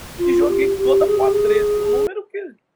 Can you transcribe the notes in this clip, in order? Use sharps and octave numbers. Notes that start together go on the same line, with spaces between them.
F4
G4
G4
G#4
G4
G#4